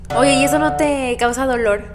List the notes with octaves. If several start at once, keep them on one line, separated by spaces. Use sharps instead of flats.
D3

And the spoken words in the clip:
Oye, ¿y eso no te causa dolor?